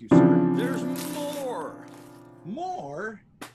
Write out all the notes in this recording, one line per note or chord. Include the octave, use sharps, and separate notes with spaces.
C#3 E3 F3 C4 D4